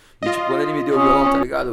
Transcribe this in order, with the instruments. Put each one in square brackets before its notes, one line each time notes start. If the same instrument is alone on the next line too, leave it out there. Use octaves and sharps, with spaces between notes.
[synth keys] F4 D#5
[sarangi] C#4 [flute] D#6